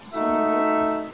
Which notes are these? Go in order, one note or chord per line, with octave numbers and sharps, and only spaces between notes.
A3 D#4 F#4 E5